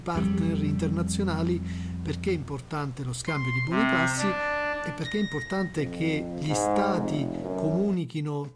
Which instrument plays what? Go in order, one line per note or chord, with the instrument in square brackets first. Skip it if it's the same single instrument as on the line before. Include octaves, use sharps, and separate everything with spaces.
[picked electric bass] F2 G3
[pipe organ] C6
C3
D4
A#6
[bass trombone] F2
G#2
F1
F#2